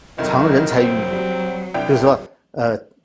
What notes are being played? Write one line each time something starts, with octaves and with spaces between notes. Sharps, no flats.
C2 F2 D#3 F#3
C4
G3
C2 D4 G5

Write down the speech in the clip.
藏人才于民，就是说，呃，